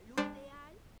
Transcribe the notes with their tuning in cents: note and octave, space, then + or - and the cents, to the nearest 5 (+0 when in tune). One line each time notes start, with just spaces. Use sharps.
G#3 -45 D4 +0 C5 +0